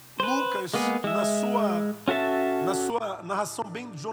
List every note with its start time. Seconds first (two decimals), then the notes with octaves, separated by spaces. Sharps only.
0.20 B4 C5
0.74 G#3 A#3 B3 G#4
1.04 G#3 E5
2.08 C#4 F#4 A4 E5 A5